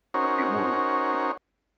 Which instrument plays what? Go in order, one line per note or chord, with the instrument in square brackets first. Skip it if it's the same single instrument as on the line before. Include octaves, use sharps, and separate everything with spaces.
[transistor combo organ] C#4 D#4 F#4 A#4 C5 C#5